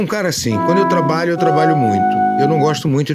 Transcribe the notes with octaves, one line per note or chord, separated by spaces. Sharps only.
F2 E4
F#3 F#5
G#1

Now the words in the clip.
um cara assim, quando eu trabalho, eu trabalho muito. Eu não gosto muito